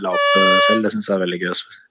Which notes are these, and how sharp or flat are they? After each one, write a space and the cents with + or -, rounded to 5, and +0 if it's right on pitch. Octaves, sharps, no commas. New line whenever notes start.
D5 -45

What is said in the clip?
la opp eh, selv. Det syns jeg er veldig gøy å